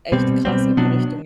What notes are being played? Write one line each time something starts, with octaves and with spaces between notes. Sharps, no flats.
B2 G3 C4
B2 G3 C4
B2 F#3 B3 D4